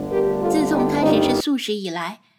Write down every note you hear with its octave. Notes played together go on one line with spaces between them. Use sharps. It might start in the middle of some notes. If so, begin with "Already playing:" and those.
Already playing: G1 G2 D3 A3
G4 A#4
F4 A4
D#4 G4
G1 G2 D#3 G3 C4 D#4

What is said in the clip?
自从开始吃素食以来，